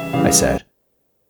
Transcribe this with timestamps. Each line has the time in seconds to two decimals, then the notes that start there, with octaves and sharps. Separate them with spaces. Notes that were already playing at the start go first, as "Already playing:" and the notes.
Already playing: C#3 E3 G3 E5
0.13 C#3 E3 G3 F5